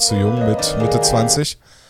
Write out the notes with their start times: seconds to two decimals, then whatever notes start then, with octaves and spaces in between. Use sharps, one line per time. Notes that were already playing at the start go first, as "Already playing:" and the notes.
Already playing: A#3
0.09 B4
0.14 C3
0.26 B4
0.37 F#3 D#5
0.58 D#3 D5
0.80 A#3 G#4
1.02 C3 G4